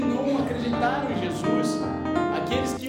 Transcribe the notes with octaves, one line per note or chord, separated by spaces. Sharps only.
D3 G#3 D4 D#4
F2 C3 D#3
C2 C3 D#3 G#3 D4
G#2 F3 A#3
D3 F3 G#3 D#4
F2 C3 G3 A#3
D#4
D3 F3 G#3 F4
D3 F3 C4 D#4 G4